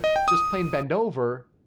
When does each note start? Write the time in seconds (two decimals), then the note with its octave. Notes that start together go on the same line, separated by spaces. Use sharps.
0.04 D#5
0.16 G5
0.28 D#6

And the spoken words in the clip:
just plain bend over,